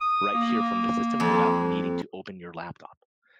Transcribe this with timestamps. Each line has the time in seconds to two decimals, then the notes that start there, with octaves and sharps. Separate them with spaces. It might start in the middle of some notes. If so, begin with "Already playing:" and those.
0.01 D#6
0.34 A#3
1.20 F2